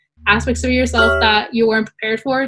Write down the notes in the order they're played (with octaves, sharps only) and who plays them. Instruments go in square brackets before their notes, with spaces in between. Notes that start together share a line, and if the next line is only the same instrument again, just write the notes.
[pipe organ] D#2
[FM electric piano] G4 C#5 E5 [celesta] F6 F#7